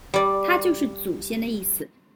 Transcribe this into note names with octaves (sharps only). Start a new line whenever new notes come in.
G3 D5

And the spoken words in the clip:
它就是祖先的意思。